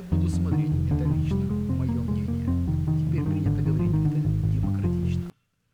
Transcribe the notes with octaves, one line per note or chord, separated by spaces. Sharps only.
F2 D#3
F2
D3 D#3
F1
D#2 D3
D3
F1 D#3
F1 G3
F1 G#3
F1 C4
F1 A#3
F1 G#3
F1 A#3
F2 C4
F1 D#3
F1 D#3
F1
D3
G2 D#3
G#1 D3
G#1 D#3
F3
G#1
D#3
D3
G#1
G#1
G2
F1 F3
F1